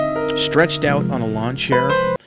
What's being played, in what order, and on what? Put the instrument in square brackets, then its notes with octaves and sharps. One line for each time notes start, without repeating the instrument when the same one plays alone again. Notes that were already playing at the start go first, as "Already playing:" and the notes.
Already playing: [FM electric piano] D3 C4 D#4 [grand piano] D#5 E5
[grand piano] A#4
[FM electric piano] C3 F3 G#3
[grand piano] B4
C5